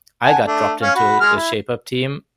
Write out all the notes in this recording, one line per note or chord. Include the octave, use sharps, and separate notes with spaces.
F#5 G#5 A5
A3 D4
C#4 F5
F#4 B5
G#3 F6
E4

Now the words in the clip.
I got dropped into a shape up team.